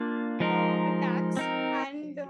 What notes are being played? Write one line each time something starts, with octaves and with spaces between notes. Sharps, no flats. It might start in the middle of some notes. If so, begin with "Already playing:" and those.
Already playing: A#3 D4 F4
F3 G#3 D#4 A#4
C4 D#4 A#4